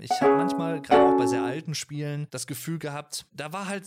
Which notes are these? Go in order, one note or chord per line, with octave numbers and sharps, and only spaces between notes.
F#5
C#4 G#4 B4 C#5 E5
C#4 F#4 A4 D5 F#5